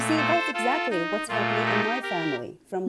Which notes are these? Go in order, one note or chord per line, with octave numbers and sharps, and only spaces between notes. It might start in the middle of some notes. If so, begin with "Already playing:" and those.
Already playing: A#2 A3
A4 C5
F4 A4
D#4
A#2 A3 F4
D#4 G4
G4 A#4